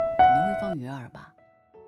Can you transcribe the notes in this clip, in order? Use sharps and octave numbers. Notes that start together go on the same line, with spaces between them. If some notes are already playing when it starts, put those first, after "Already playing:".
Already playing: E5
F#5